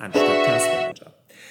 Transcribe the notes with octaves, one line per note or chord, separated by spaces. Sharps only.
D4 F#4 G#4 B4 E5